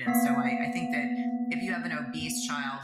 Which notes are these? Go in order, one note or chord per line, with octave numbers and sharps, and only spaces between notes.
A#3 B3 B6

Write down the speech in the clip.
And so I, I think that if you have an obese child